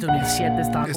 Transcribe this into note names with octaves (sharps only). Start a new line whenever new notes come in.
A#1 F#5
A#2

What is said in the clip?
2007 estaba como...